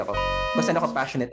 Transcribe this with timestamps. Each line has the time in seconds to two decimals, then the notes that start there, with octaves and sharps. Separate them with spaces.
0.14 F#1 C5 D#5 B5
0.55 A#3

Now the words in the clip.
ako. Kung saan ako passionate